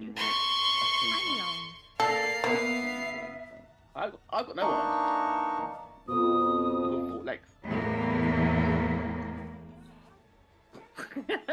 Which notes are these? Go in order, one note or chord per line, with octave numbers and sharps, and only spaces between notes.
C6 C#6
A#3 A4 D5 F5 C7
A#3 B3 E5
E3 A#3 D4 D#4 A#4 C#6
F2 B2 D#6
E2 A2 A#3